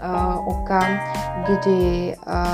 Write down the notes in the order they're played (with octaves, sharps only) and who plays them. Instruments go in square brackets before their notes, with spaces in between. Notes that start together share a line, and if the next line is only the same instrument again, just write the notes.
[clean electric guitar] G3 E4 G#5
[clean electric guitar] C3 G5 [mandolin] A#3 [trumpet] D#4 [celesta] G4 C7
[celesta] D5 B5 G#6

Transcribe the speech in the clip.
oka, kdy,